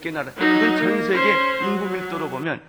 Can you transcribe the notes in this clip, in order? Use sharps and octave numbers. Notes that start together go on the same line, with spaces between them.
F#3 D#4
A#3
C#4 C5
F#3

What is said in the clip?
개 나라 그건 전 세계 인구 밀도로 보면